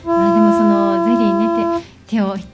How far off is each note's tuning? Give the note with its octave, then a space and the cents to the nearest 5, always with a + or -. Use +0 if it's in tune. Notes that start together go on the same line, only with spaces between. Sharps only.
E4 +40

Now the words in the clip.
まあ、でもそのゼリーね手手を